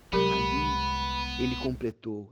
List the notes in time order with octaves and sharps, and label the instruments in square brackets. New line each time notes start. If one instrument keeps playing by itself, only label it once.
[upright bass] C2 G#3 [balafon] F#3 G4 A#4 [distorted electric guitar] B3 [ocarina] B5